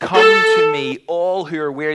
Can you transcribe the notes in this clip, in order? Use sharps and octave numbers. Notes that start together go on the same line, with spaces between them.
A4